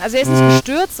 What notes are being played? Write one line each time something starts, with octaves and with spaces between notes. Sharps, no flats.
C3